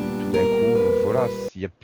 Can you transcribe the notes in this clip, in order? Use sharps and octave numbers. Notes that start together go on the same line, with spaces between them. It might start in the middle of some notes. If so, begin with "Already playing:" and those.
Already playing: A#2 G3 B3 D4
A#4
B4
B4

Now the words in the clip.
tout d'un coup, voilà, s'il y a,